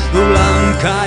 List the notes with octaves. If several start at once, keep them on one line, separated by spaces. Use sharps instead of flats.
D4 C5 E5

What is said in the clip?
blanca